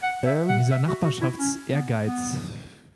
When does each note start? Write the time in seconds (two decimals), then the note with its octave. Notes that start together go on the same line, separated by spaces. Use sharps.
0.03 F#5
0.26 E5
0.49 F#5
0.71 E5
0.88 F#4
1.05 F#4
1.21 E4
1.39 C#4
1.72 B3
2.07 B3